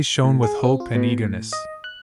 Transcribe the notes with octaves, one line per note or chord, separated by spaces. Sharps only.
A2
G#4
C4
F4
B2
A2
D#5
F#6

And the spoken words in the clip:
shone with hope and eagerness.